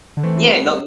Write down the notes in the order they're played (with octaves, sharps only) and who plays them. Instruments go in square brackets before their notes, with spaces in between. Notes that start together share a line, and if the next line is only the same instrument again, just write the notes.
[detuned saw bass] D3
[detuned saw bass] E3 [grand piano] A3 C4
[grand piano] C4
G3 B3